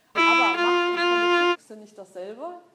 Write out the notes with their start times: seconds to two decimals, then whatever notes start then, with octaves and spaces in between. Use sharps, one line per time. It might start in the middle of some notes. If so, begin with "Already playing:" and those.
0.16 E4
0.56 F4
0.96 F4